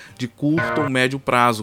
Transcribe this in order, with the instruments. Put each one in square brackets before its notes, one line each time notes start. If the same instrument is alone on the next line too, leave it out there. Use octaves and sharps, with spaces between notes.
[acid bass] A#2 [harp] D#5 C6 F#6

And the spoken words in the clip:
de curto ou médio prazo.